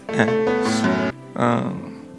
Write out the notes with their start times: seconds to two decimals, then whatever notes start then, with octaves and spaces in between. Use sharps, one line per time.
0.09 A3
0.28 A3
0.47 B3
0.65 A2
0.84 F#2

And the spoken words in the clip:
예. 어,